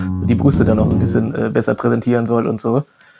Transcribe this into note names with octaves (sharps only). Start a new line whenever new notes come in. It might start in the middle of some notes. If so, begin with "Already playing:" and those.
Already playing: F#2
E2 G#2
F#2
E2 G#2
F#2 A#2